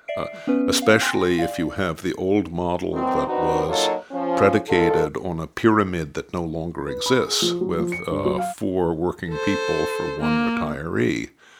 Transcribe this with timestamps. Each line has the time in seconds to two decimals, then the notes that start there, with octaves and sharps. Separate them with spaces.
0.08 D5 E5 C7 D7
0.47 B3 C#4 B4
0.82 F5
1.01 G5 G#5 C6 A#6
1.39 D5 F5
2.92 D#3 E3 F#3 C4
3.26 D#3 C4 D4 D#4 F#4 B4
3.67 F#3 A#3 D#4 F4 A4 C#5
4.11 F3 C#4
4.67 G#2 D3 D#3 F4 A4
6.87 B4
7.06 B5
7.26 G#4
7.42 F3
7.61 F#3
7.79 F3
7.92 C#7
8.11 G2
8.25 F#3
8.38 F5
9.29 A4 C5
10.20 A#3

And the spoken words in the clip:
uh, mm-hmm. especially if you have the old model that was predicated on a pyramid that no longer exists with uh, four working people for one retiree.